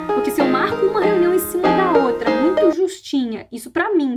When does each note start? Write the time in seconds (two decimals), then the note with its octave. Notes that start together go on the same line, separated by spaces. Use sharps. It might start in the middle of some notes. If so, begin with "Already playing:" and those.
Already playing: F3 D#4
0.09 G#4
0.40 D#3 G#3 C4 D#4 F4
0.72 A#4
1.02 F3 G#3 D#4
1.64 F3 C4 D#4 G#4
1.95 A#4
2.26 G#3 D#4 C5
2.57 D#5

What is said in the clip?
Porque se eu marco uma reunião em cima da outra, muito justinha, isso para mim,